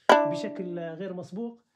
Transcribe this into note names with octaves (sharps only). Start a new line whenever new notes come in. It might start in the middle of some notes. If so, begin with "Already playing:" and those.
D4 E4